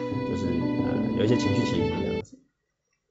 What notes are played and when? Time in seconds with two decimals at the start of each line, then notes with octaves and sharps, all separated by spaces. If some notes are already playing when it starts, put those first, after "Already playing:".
Already playing: B2 D4 B4
0.11 C2
0.28 A3
0.44 B2
0.61 D4
0.79 C2
0.95 A3
1.12 B2
1.28 D4 B4
1.45 C2
1.63 A3
1.79 E2 A4
1.96 G3